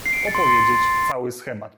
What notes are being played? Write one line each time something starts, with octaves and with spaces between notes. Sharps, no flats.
C7
D7
C#7
A6
C6